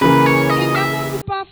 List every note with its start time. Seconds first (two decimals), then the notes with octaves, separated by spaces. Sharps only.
0.01 C#3 E3 A#3 B4
0.26 C#5
0.50 D#5
0.75 E5